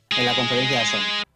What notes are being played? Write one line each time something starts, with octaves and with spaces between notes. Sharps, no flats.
G#3 G#4